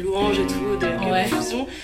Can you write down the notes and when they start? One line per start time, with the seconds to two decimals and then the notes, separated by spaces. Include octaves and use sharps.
0.21 F#2 C3
0.81 A#2 E5 G#6
1.32 D#4 F4 F#4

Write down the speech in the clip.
louanges et tout, des Ouais. des fusions,